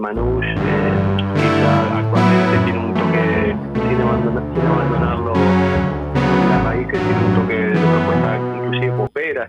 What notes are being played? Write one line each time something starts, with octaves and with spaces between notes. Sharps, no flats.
A1
G2 D3
G2
D3 A3 E4
A2
F#3 B3 E4
F#2
E3 A3
C#2
B2 A3
D2
C#3 E3
F#2
C#3 F#3 C#4
D2
C#3 F#3 B3
A1
G2 F#3
F#2
E3 B3
B2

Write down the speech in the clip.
manouche, eh, quizá actualmente tiene un toque, sin, abandonar, sin abandonarlo, las raíces tiene un toque de propuesta inclusive popera,